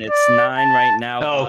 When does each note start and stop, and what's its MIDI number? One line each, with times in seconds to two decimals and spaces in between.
0.10 0.46 74
0.57 0.96 81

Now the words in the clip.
It's nine right now.